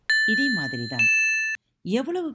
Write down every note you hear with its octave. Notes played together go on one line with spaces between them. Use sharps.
A6
E7